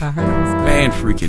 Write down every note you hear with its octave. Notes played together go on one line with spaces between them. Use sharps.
F#2 E3 G3 A#3 E4